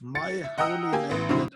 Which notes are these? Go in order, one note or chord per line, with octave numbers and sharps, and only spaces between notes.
A6 C#7
E5
D#5 F#5 G5 A#5 D#6 E6
A#3 G4 G#5
A1 B3
G2 B2 D3 F#3 C4 E4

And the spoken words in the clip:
my holy name that